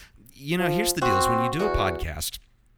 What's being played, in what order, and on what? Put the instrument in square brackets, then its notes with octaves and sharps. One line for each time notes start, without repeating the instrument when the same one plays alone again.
[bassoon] F3
[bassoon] C4 [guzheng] F#4
[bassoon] E2 [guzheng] F#4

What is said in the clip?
you know, here's the deal: is when you do a podcast